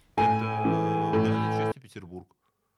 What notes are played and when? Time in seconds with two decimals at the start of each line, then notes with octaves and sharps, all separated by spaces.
0.17 A2 G#5
0.65 E3
1.13 A2